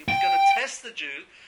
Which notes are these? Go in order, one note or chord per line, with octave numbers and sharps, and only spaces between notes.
G5